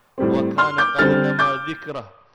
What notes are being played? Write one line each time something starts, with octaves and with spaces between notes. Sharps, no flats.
A2 G3 C4
C6 F6
D6 G6
D3 G3 C4 F6 A6
D6 G6